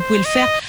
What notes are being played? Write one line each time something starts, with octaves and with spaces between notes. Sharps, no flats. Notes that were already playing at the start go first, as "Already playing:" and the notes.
Already playing: C5
D#5